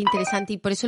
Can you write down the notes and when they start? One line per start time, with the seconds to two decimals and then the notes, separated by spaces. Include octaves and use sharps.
0.07 B5
0.17 D#5
0.27 G5